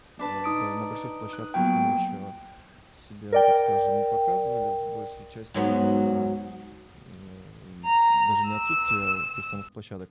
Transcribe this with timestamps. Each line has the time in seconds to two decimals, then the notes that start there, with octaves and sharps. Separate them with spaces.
0.19 D4 B4 A5
0.44 D#4 D#6 D7
1.30 D#6 F#6
1.54 A#2 F#3 B3 G5
3.33 A#4 D5 G5
5.54 G#2 F#3 B3
7.86 A#5
8.49 E6